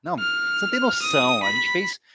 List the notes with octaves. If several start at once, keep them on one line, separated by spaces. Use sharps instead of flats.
F6
D#6
B5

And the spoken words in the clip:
Não, você não tem noção. A gente fez.